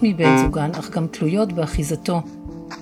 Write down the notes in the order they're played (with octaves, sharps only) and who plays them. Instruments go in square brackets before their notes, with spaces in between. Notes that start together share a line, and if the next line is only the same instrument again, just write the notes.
[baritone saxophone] C3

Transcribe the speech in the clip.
מבן זוגן, אך גם תלויות באחיזתו.